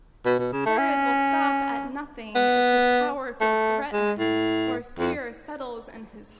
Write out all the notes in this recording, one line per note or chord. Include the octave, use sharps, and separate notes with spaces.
B2
B2
C#3
A3
C#4
B3
A3
G#3
A2
F2